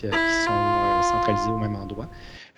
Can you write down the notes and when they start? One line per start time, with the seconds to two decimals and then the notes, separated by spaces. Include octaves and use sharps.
0.12 E4
0.46 F4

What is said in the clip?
qui, sont centralisées au même endroit.